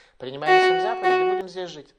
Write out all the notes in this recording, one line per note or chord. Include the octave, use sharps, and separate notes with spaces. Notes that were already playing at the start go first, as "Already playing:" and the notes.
F#4
F#4